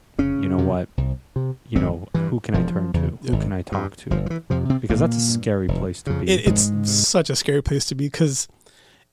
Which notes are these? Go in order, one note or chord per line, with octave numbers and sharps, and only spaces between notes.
F1 C#3 C#4
F2 C3
C2
C3
G#1 C3 C4
G2 E3
E1 F3
E2 C#3
G#1
G2
G1 F3
F3
E3
F2 C3 F3
C3 C4
G#1 A#2 A#3
G2
F1
F2 C#3
F1 G#2 G#3
C3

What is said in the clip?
you know what, you know, who can I turn to? Yeah. Who can I talk to? Because that's a scary place to be. It, it's such a scary place to be because,